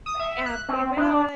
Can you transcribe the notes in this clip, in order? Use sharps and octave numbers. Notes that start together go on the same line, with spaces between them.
D#6
E5
F#6
C4
D4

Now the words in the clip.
a primera hora